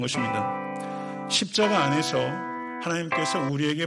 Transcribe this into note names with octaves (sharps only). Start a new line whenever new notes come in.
D3 G3 C4 G4 B4
B3 E4 B4
C4 E4 G4 C5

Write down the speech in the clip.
것입니다. 십자가 안에서 하나님께서 우리에게